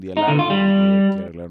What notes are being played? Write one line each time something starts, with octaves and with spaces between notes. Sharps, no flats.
D#4
D3
F4
G3